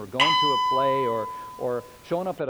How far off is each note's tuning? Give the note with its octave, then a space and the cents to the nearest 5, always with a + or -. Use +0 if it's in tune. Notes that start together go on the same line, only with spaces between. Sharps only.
B5 +30